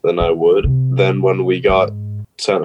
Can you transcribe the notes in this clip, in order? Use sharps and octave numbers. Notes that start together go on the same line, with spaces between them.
D#3
C3
G#2